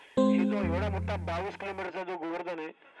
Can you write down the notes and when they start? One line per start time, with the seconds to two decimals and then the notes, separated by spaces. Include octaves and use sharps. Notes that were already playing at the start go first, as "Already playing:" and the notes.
0.17 G#3 C4 C5
0.63 F2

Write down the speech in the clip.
हे जो एवढा मोठा बावीस किलोमीटरचा जो गोवर्धन आहे